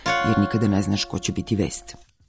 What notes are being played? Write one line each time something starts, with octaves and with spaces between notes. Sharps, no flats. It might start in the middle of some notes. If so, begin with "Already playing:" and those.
F4 C#5 F#5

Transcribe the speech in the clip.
jer nikada ne znaš ko će biti vest.